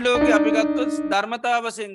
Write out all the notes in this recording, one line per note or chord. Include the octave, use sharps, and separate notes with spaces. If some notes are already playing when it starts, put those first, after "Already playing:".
D4
D#4